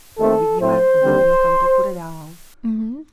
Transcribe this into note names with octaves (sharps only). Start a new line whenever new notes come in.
D#2 D#3 A3 C4 A4
A2 A3 C4 C5
D#2 D3 G3 C4